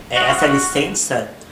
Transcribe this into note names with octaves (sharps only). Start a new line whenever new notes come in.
F#4
G#3
F4
F#4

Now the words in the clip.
é essa licença,